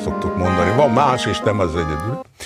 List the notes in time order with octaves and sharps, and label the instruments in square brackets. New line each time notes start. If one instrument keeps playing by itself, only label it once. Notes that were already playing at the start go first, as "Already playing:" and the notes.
Already playing: [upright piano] G#3 A#3 D4
[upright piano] G3 [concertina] F4
[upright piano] G#3
[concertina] G#4 C5 D#5 G5
[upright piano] A#3
[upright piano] G#3 [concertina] D#4
[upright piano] A#3
[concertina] G#4 D#5
[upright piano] C4 [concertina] F4
[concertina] G#4 D5
C4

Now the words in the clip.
szoktuk mondani. Van más, és nem az egyedül.